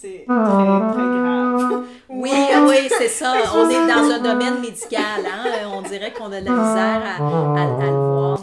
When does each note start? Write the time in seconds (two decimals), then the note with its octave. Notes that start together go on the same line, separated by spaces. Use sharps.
0.29 B3
0.39 A3
0.49 G3
0.64 G3
0.80 A3
0.95 B3
2.32 C#4
2.52 D4
3.53 E4
3.73 E4
3.93 D4
4.14 B3
6.48 B3
6.57 A3
7.18 D3
7.30 E3
7.43 D3
7.69 B2
7.78 C#3